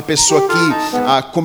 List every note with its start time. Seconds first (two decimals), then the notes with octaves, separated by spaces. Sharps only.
0.17 A#5
0.29 G4
0.49 F4 A4
0.70 D#4 A5
0.92 G#2 B3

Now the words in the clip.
pessoa que ah,